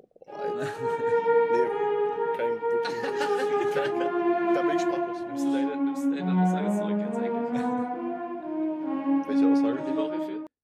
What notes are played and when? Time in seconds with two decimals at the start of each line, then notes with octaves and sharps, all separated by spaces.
0.30 G#4
0.75 A#4
1.65 G#4
2.10 A#4
2.56 A#4
3.01 G#4
3.91 F4
5.26 C#4
6.16 F#3
6.61 G#3
7.06 A#3
7.51 B3
7.96 F4
8.41 D#4
8.86 C#4
9.31 C#4
9.76 D#4